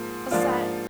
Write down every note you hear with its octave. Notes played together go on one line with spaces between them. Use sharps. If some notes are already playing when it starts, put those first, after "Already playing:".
Already playing: G#2 F3 A#3
G#2 F3 A#3 D4 F4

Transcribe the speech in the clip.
Alltså så här,